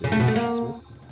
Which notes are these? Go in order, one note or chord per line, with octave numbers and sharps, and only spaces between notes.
C#3
A3
B2
A3
A#3